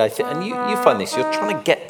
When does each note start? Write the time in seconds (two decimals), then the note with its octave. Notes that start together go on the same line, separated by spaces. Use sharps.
0.19 B3
0.50 B3
1.12 D#4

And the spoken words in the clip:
I think, and you, you find this, you're trying to get